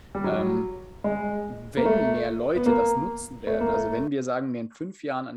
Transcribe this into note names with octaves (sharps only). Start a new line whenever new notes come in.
G3
F#3
G#3
A#3
A3
B3
A#3
A3
A#3
A3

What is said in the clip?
ähm, wenn mehr Leute das nutzen werden, also wenn wir sagen, wir in fünf Jahren an